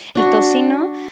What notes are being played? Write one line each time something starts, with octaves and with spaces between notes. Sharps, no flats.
D4 F#4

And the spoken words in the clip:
El tocino,